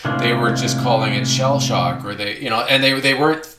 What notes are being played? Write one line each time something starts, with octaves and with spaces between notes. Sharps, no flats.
A2 C3 D#3 G#3 D4 F4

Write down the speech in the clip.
they were just calling it shell shock, or they, you know, and they they weren't